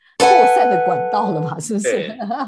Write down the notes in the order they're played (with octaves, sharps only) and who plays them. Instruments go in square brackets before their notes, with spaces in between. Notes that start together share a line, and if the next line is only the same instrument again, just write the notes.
[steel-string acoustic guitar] A4 B4 F#5 G#5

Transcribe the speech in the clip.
扩散的管道了吧？是不是？对，